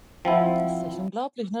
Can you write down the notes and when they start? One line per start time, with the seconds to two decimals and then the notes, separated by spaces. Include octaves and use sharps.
0.25 F3 C4 E4 E5 F#5 G5